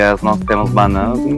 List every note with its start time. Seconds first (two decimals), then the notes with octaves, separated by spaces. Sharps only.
0.23 F#3
0.48 D6
0.63 B2
0.85 D2
1.01 A#3
1.18 D4